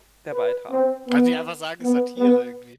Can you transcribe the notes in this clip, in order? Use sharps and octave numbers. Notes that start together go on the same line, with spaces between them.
B4
C4
B3
B3
B3